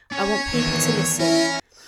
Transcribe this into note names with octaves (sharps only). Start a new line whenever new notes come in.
C#4 C#5
E2 D#3
C#4 E4 A#4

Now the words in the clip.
I want people to listen."